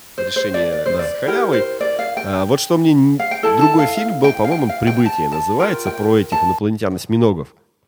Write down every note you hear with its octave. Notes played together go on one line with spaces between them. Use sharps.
C5
C5
D5
D5
C5
D5
E4 G4 A#4
C5
D5
F5
G5
F5
G5
E4 A4 A5
A5
F5
F5
G5
F5
G5
F5
G5
A5
A5
F4 A#4 G5
G5
A5